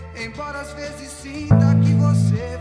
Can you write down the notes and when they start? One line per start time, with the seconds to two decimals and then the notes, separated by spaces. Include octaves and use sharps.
1.51 A2 E3 A3